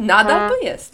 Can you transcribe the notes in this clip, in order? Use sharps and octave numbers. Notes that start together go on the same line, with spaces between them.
G#3